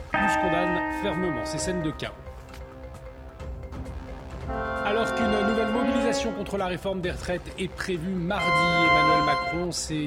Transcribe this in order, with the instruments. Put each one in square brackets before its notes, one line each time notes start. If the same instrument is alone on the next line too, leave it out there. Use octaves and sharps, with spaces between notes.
[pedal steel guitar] D#4 G5 A5
[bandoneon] A3 C4 [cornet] F5
[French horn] F#4
C#4
[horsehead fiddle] C5 F5 [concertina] C6